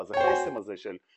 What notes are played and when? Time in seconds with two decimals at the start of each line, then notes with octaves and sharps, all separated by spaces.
0.14 C#5
0.17 G5
0.21 C5
0.24 F#4
0.28 G#5